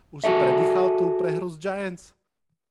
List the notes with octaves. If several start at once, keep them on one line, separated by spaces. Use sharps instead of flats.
F#4 G#4 A4 E5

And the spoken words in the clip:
Už si predýchal tú prehru z Giants?